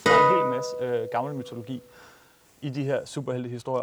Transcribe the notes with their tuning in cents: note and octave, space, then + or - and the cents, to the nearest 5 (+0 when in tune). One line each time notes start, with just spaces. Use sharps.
B4 +0 D#5 +5 F#5 -30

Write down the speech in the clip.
fra en hel masse øh, gammel mytologi i de her superheltehistorier.